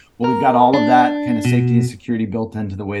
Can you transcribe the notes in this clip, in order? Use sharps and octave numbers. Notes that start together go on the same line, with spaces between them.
A#4
D4
B2